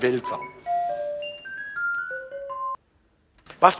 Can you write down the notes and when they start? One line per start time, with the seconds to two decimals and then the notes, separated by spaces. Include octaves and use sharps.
0.24 B5
0.42 C#7
0.66 F5
0.89 D5
1.22 F7
1.45 G6
1.58 G#6
1.76 F6
1.98 F#6
2.11 C5
2.31 C#5
2.50 C6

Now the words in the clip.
Wildsau. Was